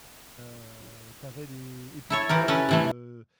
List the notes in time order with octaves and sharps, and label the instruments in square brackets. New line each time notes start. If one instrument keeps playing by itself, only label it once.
[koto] E4 A4 C#5
E3 G4 A#4
C#4 A4 B4
C3 E3 A3